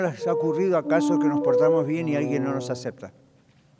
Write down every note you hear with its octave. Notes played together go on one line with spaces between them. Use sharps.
A#4
D4
B4
B2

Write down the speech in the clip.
les ha ocurrido acaso que nos portamos bien y alguien no nos acepta?